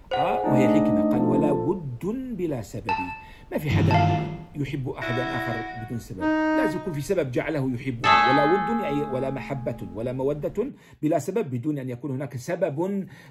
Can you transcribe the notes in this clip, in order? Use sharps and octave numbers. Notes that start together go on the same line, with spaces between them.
G#4 C5 F#5
A3 D4 D#4 D#5
F3 A4
A5
G2 D#3 E3
F5 A5
E4 F#4 A#6
D#4
A3 G#4 A4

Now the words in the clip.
آه وهي حكمة. قال ولا ود بلا سبب. ما في حدا يحب أحدا آخر بدون سبب. لازم يكون في سبب جعله يحبه. ولا ود يعني ولا محبة ولا مودة بلا سبب بدون أن يكون هناك سبب